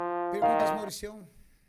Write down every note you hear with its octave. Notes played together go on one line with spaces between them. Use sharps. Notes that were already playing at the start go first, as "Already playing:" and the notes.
Already playing: F3
D#3 F5
D#5